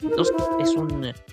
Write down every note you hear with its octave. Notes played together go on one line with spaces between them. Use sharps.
D#4
A#4
F4
C5
E4